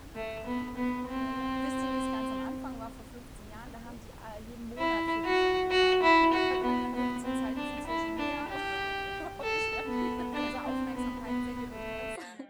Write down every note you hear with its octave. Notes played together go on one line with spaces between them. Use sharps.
A3
B3
B3
C4
E4
F#4
F#4
E4
F#4
B3
B3
C4
D4
E4
D4
G4
A4
B3
D4
C4
B3
B3
A3